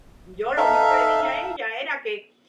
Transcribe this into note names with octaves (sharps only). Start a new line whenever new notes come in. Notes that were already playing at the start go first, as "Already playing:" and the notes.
D#4 A4 E5 F5